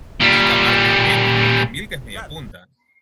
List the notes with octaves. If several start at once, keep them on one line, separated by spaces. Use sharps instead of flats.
A#2 G3